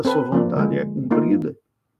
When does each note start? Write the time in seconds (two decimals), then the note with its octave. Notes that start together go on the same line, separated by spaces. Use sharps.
0.05 C4 A4 B4
0.32 F3 A#3 D4
0.56 D3 G#3
1.11 A3 A#3 D#4 F4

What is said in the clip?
a sua vontade é cumprida,